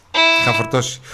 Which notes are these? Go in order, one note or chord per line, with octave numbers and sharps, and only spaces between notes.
E4